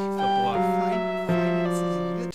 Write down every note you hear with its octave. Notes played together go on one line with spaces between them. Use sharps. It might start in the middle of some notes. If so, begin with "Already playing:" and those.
Already playing: G3
G5
F#3 F5
E5
F3 E5
D5